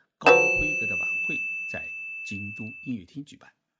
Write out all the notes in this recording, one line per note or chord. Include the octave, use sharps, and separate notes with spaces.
F3 F#3 B4 E7